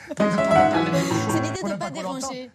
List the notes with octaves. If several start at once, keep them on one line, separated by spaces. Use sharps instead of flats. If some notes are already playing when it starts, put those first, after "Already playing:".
G#3 D#5
C#4 E5
E5
G#2 F#5
E3 G#5
C#4
A2
A2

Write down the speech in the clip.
pour ne, pour ne pas permettre de l'eau chaude. C'est l'idée de ne pas déranger.